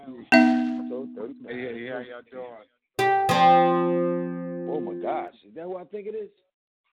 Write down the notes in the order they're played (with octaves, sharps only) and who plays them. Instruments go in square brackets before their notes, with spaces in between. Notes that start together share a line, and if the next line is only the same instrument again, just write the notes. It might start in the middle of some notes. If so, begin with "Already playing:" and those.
[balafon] B3 D#4 E5
[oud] G4
F3 C4